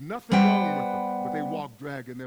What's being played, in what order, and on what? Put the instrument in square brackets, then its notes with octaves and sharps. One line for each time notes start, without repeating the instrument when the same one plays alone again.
[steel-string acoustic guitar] G3 B3 B4 C5 F#5 G5